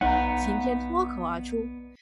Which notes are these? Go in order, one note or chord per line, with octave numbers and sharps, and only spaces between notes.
B1 G2 B3 D#4 F#5 A#5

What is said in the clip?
刑天脱口而出